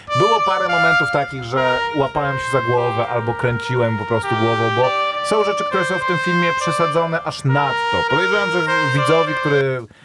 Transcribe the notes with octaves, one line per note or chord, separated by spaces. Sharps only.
D5
D5
F5
A#4
C5
G4
A#4
A#4
G4
D5
D5
C5
C5
D5
A#4
A#4
C5
D5
C5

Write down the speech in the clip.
Było parę momentów takich, że łapałem się za głowę albo kręciłem po prostu głową, bo są rzeczy, które są w tym filmie przesadzone aż nadto. Podejrzewam, że widzowi, który,